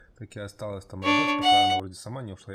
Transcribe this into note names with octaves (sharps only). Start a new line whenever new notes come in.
D4 C#5
F#5